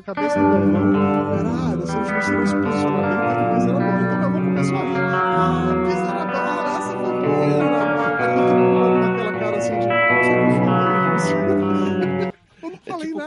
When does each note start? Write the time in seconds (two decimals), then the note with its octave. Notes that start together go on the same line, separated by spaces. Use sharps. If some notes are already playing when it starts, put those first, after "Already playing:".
0.17 D4
0.36 G2
0.56 G2
0.75 G2
0.94 D3
1.13 G2
1.32 E2
1.51 E2
1.71 E2
1.89 G3
2.08 B3
2.27 G2
2.46 G2
2.66 D3
2.85 D3
3.03 A#3
3.22 A#2
3.41 B1
3.61 B1
3.80 G3
3.99 B1
4.19 F#2
4.37 C#3
4.57 C#3
4.75 F#3
4.95 A#3
5.13 F#3
5.32 E2
5.52 F#3
5.70 A#3
5.90 B3
6.09 G3
6.29 B3
6.47 D4
6.66 G3
6.86 B2
7.05 F#3
7.24 D3
7.42 D3
7.61 C#4
7.81 A#3
7.99 A#3
8.19 B2
8.39 F#3
8.58 B2
8.76 F#3
8.95 F#4
9.15 F#4
9.34 A#2
9.53 A#2
9.72 A#2
9.90 E4
10.10 B2
10.29 B1
10.48 C#3
10.67 F#3
10.86 B3
11.05 E3
11.24 G2
11.43 G2
11.62 F#3
11.82 F#3
12.01 C#3